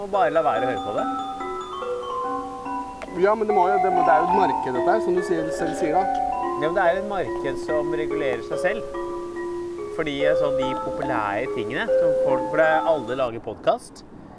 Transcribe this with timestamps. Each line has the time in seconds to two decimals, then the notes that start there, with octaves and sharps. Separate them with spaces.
0.14 B4 D#6
0.35 E6
0.56 C#4 D#6
0.77 D#6
0.98 C#4 E6
1.19 D#6
1.40 F#4 E6
1.61 D#6
1.73 C#6
1.82 B4 D6
2.03 C#6
2.10 C6
2.24 C#4
2.65 C#4 B5
3.08 F#4
3.49 G#4 F#5
3.73 F5
3.77 F#5
3.91 C#4
3.97 C6
4.05 B5
4.29 A5
4.33 C#4 A#5
4.75 F4 E5
5.17 G#4 D#5
5.38 C#5
5.53 D#5
5.59 C#4 D5
5.80 C#5
5.93 F#5
6.01 C#4 G5
6.32 B5
6.43 F4 C6
6.85 C#5
7.27 F4
7.68 F4
8.11 G#4
8.52 C#5 D6
8.94 F4 D6
9.36 F4
9.78 G#4
10.20 C5 D#6
10.27 D6
10.35 D#6
10.62 D#4 E6
11.04 D#4
11.46 G#4
11.88 C5
12.30 D#4
12.63 E6
12.71 D#4 D#6
13.08 D#6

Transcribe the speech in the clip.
bare la være å høre på det. Ja, men det, må jo, det, må, det er jo et marked, dette her, som du selv sier, da. Ja, men det er et marked som regulerer seg selv. Fordi så de populære tingene som folk For alle lager podkast.